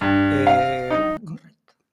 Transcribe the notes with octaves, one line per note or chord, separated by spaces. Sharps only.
G2
F5
D#4